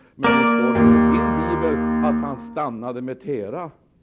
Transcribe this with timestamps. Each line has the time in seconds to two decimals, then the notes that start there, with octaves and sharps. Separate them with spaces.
0.24 A#3 D5
0.75 D#2